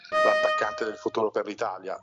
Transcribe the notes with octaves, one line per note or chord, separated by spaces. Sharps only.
D#5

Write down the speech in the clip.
l'attaccante del futuro per l'Italia.